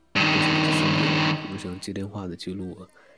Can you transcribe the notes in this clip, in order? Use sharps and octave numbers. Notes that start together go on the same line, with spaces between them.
G2 D#3